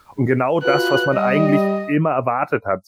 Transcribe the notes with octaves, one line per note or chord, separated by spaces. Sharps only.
F4 F#4 B4 F#6
G3 D#5